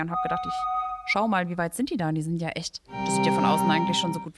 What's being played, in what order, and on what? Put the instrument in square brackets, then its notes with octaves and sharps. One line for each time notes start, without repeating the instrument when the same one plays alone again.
[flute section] F#5 D#6
[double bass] C3 G3 [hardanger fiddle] A#4 G5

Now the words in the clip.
und habe gedacht, ich schau mal, wie weit sind die da? Die sind ja echt, das sieht ja von außen eigentlich schon so gut